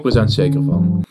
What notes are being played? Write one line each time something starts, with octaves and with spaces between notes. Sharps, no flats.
D2 G#2 C3
D3 C#4
G2 F3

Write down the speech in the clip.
100% zeker van.